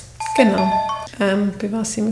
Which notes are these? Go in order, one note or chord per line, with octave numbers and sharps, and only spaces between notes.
A5
E5
A5
D#5
C#6